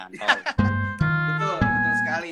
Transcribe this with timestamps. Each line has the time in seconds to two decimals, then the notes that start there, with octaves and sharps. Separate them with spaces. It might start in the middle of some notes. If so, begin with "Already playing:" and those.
0.58 G2 G#3 A#3 C5
1.00 D#3 F4
1.39 A4
1.61 A#2 G3 B3 G#5